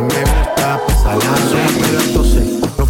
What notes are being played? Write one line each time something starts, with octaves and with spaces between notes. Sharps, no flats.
F#5 A5 B5 G6
A3 B3 C4 D#4 F4